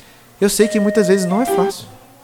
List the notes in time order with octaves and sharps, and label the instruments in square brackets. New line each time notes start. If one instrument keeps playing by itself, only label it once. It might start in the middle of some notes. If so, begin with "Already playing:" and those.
[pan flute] D#5
F5
[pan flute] E4 [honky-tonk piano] G4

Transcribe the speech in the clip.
eu sei que muitas vezes não é fácil.